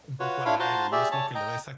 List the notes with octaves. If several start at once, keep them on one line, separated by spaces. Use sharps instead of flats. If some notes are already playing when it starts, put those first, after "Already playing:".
F4 F#4 B4 C#5
D4 E4 F4 C#5 F5 B5
F4 F#4 C5 A5 A#5 C6
G4 G#4 D5 E5
C#5 A5
D#5 G5 A#5